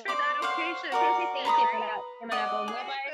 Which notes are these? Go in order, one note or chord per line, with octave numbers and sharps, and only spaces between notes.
C5 D5 D6
C5 C#5 F5 F#5
F#4 A#4 D5
B4 A#5 C6 D#6
D5 D#5 F#5
G#4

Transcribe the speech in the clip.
for that occasion. Sí, sí, sí, sí, me right? la, me la pongo Even para